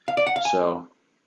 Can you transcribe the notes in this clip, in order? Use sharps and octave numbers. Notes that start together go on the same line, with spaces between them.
F5
D5
F#5
F5
G#5